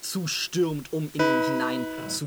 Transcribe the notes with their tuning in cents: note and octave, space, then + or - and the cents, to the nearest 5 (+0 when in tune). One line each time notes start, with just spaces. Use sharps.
D#4 +45 B4 +0